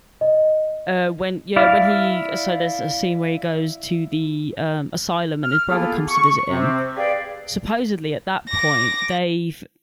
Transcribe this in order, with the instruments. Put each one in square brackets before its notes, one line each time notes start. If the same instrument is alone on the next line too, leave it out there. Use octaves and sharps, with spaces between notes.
[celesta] D#5
[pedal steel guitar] E4 D5 F5
[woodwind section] F6
A#3 B3 E4 F4 G#4 A4
C#6
C3 C4
G4 G#4 B4 D5 F5 G5
[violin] D6 A#6